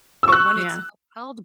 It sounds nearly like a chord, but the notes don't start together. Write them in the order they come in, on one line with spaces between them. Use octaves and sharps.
E6 C#6 F#6